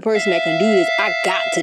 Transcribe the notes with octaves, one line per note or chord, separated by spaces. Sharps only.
E5 F5